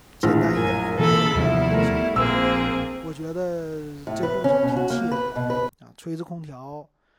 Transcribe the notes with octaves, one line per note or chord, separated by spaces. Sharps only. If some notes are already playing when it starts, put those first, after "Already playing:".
A#1 A2
F#2 A#4 G#5
B2 E3 A#3 A4 B5
D#2 C3 F3 G3 B3 E4
A3 A#4
A#1 A#3 C4 G#4 C5 E6
A2
B4
C#4
B2
F#4
A#3
B4
B2
B4